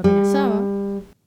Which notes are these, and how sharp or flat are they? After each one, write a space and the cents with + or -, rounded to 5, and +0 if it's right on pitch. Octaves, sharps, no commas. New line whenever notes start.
G3 +25